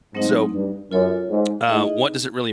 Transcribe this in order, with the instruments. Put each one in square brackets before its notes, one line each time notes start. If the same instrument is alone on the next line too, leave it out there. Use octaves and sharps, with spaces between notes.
[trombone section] G#2 [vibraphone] F#3 A3 C4 D#4
[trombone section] G2
[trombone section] F#2 [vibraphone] F4 A4 C#5
[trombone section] G#2
[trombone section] A2 [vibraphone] D#4 G#4 B4 D#5